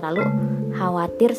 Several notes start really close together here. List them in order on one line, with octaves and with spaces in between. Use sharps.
G#3 C#3 A3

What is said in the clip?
terlalu khawatir